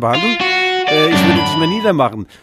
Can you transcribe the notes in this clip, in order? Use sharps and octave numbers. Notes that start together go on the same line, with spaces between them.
F4
F#4
D5
F#2 D4
B5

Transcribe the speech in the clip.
behandeln. Äh, ich würde dich mehr niedermachen.